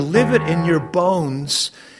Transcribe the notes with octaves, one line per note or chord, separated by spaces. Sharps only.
D#2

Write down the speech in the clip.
live it in your bones